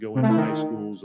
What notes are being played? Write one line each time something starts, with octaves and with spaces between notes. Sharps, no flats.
C3
A3
E4
D#3